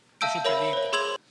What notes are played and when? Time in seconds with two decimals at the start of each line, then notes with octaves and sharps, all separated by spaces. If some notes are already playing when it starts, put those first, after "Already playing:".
0.21 E5 F5 A5 E6 G6 D7
0.45 A#4 C#5 E5 B5 F#7
0.73 C5 C#5
0.93 G#4 C6 E6 G#6 F7 F#7